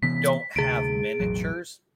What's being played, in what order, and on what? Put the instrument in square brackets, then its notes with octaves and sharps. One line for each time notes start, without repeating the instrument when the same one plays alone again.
[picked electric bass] C3 E3 B3 [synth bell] B6
[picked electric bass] D2 C3 [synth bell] G#4 D7
[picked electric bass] E1 A1 F#3